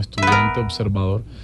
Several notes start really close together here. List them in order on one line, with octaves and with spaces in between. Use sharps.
E5 B4 B3 A#4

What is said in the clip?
estudiante observador,